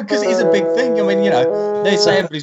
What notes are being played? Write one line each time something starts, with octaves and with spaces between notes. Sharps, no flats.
G#3
F#3
E3
E3
G#3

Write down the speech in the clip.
because it is a big thing. I mean, you know, they say everybody's